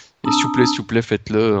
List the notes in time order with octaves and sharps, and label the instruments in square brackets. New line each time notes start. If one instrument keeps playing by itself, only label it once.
[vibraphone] C4 D4 A5 A#5 D#6 E6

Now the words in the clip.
et s'il vous plaît, s'il vous plaît, faites-le.